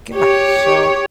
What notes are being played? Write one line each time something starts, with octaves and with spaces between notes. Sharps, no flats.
G4 C#5